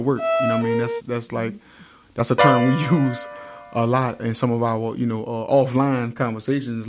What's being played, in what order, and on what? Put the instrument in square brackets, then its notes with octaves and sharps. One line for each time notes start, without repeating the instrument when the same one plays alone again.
[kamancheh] E5
A#4
[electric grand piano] B4 D5 F5 B5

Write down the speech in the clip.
work. You know what I mean? That's that's like that's a term we use a lot in some of our you know uh, offline conversations.